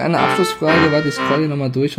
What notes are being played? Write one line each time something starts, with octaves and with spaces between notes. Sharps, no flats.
C3 G3 D4 A4
F2 D3 G3 C4 D#4 A#4
C3 G3 C4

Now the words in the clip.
eine Abschlussfrage, warte, ich scroll hier nochmal durch,